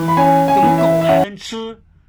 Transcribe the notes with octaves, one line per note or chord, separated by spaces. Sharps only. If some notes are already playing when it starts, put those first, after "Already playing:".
Already playing: E3
B5
C#4 G#5
G#5
E3
E5
E5
C#4 F#5